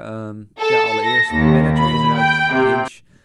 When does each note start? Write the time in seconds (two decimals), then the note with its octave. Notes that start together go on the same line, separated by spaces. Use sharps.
0.60 A4
1.04 A#6
1.34 D#2
1.77 B5
2.16 G5
2.53 C3